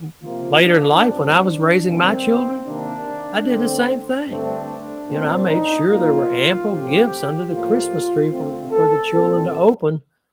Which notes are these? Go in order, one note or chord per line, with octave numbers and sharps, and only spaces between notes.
C3 F3 A#3 F4
D4
G2 F3 C4 D4
C3 D#3 G3 A#3 C4
C3 D#3 A#3 D4
D3 A3 C4
G2 D3 A3 C4 D4
A#2 A3 C4 D4
D#4
A#2 F3 A#3 F4
A2 F3 C4 G4
A2 F3 A#3 F4
D3 A3 C4
A4
A#2 F3 C4